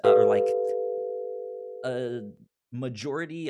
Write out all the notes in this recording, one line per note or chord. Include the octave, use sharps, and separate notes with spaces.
G4 A4 B4 F5